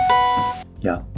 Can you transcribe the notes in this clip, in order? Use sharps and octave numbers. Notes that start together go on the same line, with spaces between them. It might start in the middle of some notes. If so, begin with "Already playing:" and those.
Already playing: F#5
B4